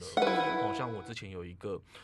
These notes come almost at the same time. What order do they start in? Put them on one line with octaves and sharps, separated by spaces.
F#5 B4 E4